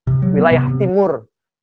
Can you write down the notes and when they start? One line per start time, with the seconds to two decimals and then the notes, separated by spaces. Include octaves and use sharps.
0.07 C3
0.22 F#3
0.37 B3
0.52 C3
0.68 C3